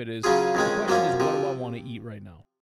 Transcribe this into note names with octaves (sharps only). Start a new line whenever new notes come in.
C#3 F#3 C#4 F4 G#4
F2 D#3 G#3 C#4
F#2 F3 A#3 C#4
C3 F3